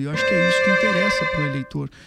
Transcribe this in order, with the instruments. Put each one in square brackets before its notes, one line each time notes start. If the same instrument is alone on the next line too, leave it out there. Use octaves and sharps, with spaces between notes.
[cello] C5 D5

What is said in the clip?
E eu acho que é isso que interessa para o eleitor,